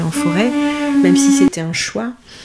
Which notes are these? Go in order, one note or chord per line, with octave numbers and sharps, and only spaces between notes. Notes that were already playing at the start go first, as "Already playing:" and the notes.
D4
D4
C#4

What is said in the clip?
en forêt, même si c'était un choix.